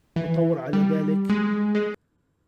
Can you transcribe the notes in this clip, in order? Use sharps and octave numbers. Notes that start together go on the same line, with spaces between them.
E3
G3
G#3
G#3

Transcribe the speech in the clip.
وبطور على ذلك